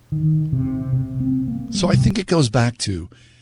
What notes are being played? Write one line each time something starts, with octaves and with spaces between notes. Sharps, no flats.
D#3
C3
C3
C4
A#3
G3
C3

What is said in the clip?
So I think it goes back to